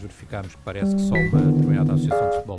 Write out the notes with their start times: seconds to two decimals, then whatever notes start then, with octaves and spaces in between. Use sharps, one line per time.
0.82 G3
1.12 G#1 E3 F#4 B6
1.33 D3 D#3 B3 D4 E4
2.11 G#4 D5 F5